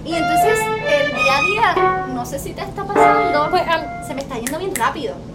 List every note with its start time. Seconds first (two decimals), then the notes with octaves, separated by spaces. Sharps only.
0.12 F5
0.45 A4
0.85 D5
1.16 D#6
1.76 F#4 C#6
2.96 D4 G#4 A4 F5 C#6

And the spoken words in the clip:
Y entonces el día a día, no sé si te está pasando, Pues, am- se me está yendo bien rápido.